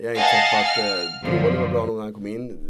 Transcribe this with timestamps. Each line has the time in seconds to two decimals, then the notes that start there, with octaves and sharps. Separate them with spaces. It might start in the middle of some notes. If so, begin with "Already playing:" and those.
0.17 D#5 F5 F#5 G#5 A5
0.66 F6
1.23 F#2 D3 F3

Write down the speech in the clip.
Jag är inte säker på att eh, Pioli var bra nog när han kom in.